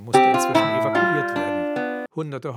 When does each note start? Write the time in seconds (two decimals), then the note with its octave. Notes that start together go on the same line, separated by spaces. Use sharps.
0.14 C4 G4
0.34 F4
0.54 A2 E4
0.95 G3 F4
1.36 D4
1.76 B3